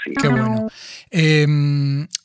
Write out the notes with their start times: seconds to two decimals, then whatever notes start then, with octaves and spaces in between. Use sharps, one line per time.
0.17 C#4
0.23 A3
0.29 B3
0.36 A3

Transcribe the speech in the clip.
Sí. Qué bueno. Em,